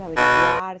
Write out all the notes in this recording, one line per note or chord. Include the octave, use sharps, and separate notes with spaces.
B2